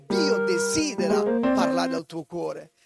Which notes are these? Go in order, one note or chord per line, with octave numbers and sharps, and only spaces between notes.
G3 A#4
G3
G#3 G4
A#3 C5
C4 D5
C4 D5
C5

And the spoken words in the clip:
Dio desidera parlare al tuo cuore.